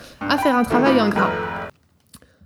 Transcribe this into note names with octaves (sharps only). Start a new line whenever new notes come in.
G2
G5 B5
D3 D#3 F3 A3 A#3
G#2 D#4 F4 B5 D6
G#1 F2 A3 B4 A#5 F6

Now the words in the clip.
à faire un travail ingrat.